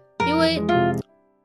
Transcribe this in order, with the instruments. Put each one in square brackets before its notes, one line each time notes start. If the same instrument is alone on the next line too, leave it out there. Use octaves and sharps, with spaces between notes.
[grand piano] F2 [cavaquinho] A#4
[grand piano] E3
G#3
[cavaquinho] F4
[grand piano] C3